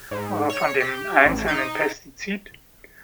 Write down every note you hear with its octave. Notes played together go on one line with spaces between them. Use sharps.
G#2
C#5
G4
A1
D#4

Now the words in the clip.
oder von dem einzelnen Pestizid.